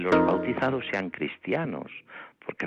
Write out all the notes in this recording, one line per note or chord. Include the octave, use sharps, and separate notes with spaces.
F2 D#4 A#4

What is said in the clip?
los bautizados sean cristianos, porque